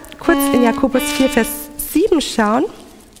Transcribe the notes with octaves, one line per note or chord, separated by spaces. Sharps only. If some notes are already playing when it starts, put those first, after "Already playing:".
C#4
D4